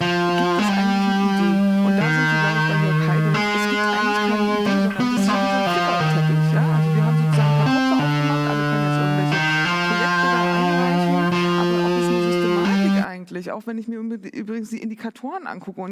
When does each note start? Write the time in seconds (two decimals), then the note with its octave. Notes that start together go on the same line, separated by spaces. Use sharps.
0.01 F3
0.59 G#3
0.68 G3
2.01 D#3
3.34 G#3
4.66 G3
5.00 B3
5.17 G3
5.28 G#3
5.33 G3
5.66 F3
6.00 D#3
7.33 D3
7.66 C4
7.99 D3
9.31 D#3
9.65 F3
11.32 F3
12.65 G3